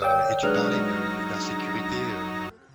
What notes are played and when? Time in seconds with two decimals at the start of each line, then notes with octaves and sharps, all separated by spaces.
0.02 A#4 C#5 D5 F5 G5
0.43 F#3 G#3 D4 D#4 B4 C5 A#5 F6